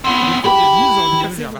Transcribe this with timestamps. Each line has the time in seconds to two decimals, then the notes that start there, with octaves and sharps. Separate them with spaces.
0.04 B3 C4
0.44 E4 G4 F#5 G5 B5